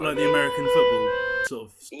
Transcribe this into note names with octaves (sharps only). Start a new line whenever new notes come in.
B4
B4
C5